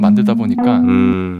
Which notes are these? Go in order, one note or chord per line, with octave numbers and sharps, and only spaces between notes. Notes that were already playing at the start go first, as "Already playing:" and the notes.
Already playing: G#3
A#3
B3
B3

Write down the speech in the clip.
만들다 보니까 네. 음.